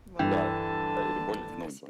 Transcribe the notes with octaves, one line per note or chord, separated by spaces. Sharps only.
G2 D3 E3 G5 A5